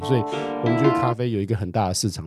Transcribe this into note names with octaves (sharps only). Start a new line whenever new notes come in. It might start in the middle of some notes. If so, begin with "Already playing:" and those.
Already playing: D3 A3
D3 G3 A#3
E4
F4